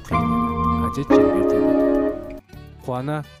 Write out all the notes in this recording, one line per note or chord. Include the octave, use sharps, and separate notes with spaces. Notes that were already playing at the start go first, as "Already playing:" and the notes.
E2 A#3 C6 D6
C#4 D#4 F4 G#4 D5 D#5